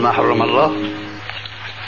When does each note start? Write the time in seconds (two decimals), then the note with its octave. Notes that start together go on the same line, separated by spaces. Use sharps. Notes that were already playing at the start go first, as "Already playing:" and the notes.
Already playing: G#3
0.16 D#4 G#4 C#5
0.38 G#3
0.60 D#4 G#4 C#5
0.82 G#3